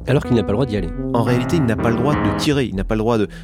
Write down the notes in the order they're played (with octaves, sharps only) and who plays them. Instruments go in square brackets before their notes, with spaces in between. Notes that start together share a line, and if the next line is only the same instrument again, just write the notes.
[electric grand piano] B3
[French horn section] C3
[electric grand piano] A1
A2 D#3 G3
A1 E2 G#2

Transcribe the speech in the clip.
Alors qu'il n'a pas le droit d'y aller. En réalité, il n'a pas le droit de tirer, il n'a pas le droit de,